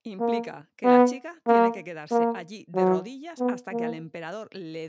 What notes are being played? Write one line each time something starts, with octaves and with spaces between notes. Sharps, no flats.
A#3
B3
A#3
A#3
F#3
B3
A#3